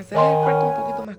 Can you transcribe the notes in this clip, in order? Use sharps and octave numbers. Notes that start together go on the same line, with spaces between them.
D#3 C#5 D#5 G#5 C6
C#4 B4 F#5